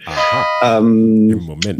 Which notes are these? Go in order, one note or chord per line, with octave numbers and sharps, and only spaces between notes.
D#5 F5 B5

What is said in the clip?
Aha. Ähm, Im Moment.